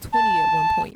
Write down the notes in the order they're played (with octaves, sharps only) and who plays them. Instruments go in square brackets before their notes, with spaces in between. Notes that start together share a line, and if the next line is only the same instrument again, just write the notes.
[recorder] A5